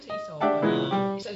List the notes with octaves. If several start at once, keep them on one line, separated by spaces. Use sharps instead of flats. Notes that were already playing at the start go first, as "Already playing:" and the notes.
D#5
D4 G4 D5 E5 F#5 A5
A#2 E3 G#3 B3 E4
G3 G4